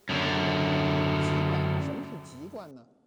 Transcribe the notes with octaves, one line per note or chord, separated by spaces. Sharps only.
F#2 D3